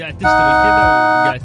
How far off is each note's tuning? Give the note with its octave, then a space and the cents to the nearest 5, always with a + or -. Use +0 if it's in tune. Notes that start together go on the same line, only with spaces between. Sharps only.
D#4 +0 F#5 +0